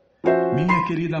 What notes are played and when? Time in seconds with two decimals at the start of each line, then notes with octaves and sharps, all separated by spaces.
0.24 F3 C#4 F#4 C5 E5
0.68 B5 C6 C7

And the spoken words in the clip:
minha querida